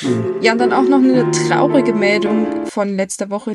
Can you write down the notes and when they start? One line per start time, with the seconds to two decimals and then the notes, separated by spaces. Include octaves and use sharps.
0.04 C#3 F3 A3 F#4
0.14 G4
0.23 F#4
0.31 G4
0.41 F#4
0.50 G4
0.59 F#3 A3 C4 E4 F#4
0.68 G4
0.77 F#4
1.02 F#4
1.14 D#3 F#3 A#3 F4
1.69 A3 C#4 E4 A4
1.97 F#4
2.10 F4
2.24 A3 D4 E4 F4 G#4
2.42 E4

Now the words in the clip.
Ja, und dann auch noch eine traurige Meldung von letzter Woche.